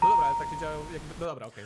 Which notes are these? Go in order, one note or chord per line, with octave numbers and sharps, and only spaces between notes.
A#5